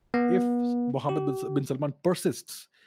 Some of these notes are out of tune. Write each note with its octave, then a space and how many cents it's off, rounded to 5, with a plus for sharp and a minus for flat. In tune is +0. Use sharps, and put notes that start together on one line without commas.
B3 -35
G4 -40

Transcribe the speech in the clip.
if Mohammed bin Salman persists